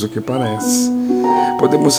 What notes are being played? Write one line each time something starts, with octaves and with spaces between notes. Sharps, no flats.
A#5
G5
F#5
A#5